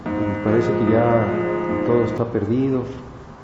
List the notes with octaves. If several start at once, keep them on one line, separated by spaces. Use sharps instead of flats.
G#2
F3 G#3
G#2
F3 G#3
G#2